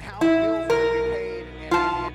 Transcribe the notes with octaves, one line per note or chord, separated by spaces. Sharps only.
E4
A#4
F4 A5